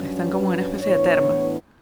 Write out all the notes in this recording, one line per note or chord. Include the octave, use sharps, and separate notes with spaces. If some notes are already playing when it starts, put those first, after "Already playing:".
Already playing: G2 F#3 C#4
B4
A2 E3 B3 D4 C#5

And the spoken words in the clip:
Están como en una especie de terma.